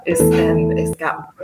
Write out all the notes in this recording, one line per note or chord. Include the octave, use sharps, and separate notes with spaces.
B4
E2 E3 A3 E4 A4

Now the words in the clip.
Ist, ähm, es gab.